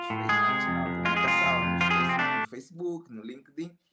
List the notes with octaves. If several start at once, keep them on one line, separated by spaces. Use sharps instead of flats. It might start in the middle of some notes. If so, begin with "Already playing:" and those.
Already playing: F4
A2
G#3 G#4
C3
F2
F2
G#3 F4
G#4
C3 F4
F2
F2
F3 F4
G#4
C3
C4
A3 D4